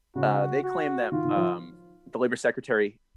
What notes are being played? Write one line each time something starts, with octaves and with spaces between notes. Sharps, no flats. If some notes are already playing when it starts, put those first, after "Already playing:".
C#3 F#4
F#4
D#3 F4
D#3
F3